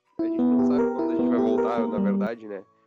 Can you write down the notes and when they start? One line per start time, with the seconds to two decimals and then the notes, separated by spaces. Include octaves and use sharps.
0.19 E4
0.39 B3
0.59 G4
0.78 A#4
0.99 E4
1.19 B3
1.38 G4
1.58 A#4
1.78 A#3
1.98 G3